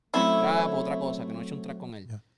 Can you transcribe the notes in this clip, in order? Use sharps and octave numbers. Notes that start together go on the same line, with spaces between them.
F#3 A3 C4 C#4 E4